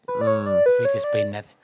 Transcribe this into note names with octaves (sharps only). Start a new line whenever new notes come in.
B4
D5
C#5
D5
B4
C#5
D5